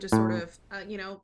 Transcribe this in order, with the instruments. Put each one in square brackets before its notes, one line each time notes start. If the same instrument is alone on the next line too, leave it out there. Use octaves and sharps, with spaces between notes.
[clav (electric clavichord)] A2